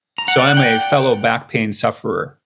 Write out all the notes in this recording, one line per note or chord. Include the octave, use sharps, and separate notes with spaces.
A#5
F#5
D5
F#5
G5